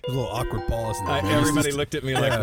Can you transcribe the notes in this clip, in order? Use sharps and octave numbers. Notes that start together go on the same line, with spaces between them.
B4
F4
G5
A#5
C6
D4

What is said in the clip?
There's a little awkward pause there. I, everybody Just- looked at me like, Yeah.